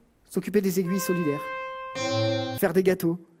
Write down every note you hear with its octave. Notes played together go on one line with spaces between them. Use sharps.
C5
A2 C4